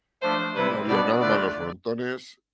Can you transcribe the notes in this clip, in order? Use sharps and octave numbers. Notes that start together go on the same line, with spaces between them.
F3 A3 D4 C5
C3 G3 C4 E4 B4
B2 G3 B3 D4 D5
D3 A3 D4 F4 B4 D5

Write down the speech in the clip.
no había un alma en los frontones